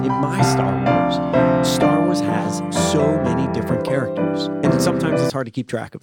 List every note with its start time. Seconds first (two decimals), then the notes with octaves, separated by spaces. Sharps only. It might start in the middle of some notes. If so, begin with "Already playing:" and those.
Already playing: C2 C3 G3
0.09 G5 B5
0.38 C2 C3 G3 F5 A5
0.86 D2 C3 F3 D5 F5
1.33 D2 C3 F3 C5 E5
1.81 G2 D3 F3 D5 F5
2.28 G2 D3 F3
2.75 F2 E3 G3 D5 F5
2.99 C5 E5
3.22 F2 E3 G3
3.69 G2 E3 G3 C5
3.79 B4
3.87 C5
4.17 G2 E3 G3 B4 D5
4.64 E2 C3 E3 G3 C5 E5
5.11 C3 E3 B4 D5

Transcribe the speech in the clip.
In my Star Wars, Star Wars has so many different characters, and sometimes it's hard to keep track of